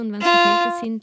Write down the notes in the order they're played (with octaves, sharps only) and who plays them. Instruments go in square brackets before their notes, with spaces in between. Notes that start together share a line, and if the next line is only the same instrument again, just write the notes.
[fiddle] F4